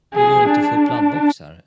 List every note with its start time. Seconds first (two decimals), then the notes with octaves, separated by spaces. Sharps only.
0.15 G#4
0.52 D4